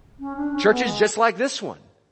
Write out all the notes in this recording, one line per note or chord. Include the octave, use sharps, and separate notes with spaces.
C#4
D4
C#4
B3
G#3